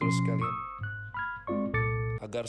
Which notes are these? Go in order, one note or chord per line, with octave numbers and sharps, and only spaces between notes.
B2 F3 C#4 C6 C7
C#6 D#6 E6
G#2 F#6
B5 F6 G#6
G#3 C4 F4 D5 C#6
C2 A#2 A4 D6 A6 C#7